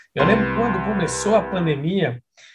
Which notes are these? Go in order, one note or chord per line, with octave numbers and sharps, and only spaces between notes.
C2 B4 C6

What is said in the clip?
Eu lembro quando começou a pandemia,